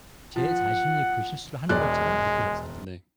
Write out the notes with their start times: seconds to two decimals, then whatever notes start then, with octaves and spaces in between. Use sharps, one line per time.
0.36 F3 F#5
1.69 E1 G#3 D5 F#6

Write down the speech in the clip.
제 자신이 그 실수를 하는 것처럼 느껴졌어요. 네.